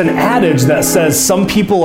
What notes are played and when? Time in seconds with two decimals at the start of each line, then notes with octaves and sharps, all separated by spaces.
0.05 E3 C4 D4 G#4 A4
1.45 D#4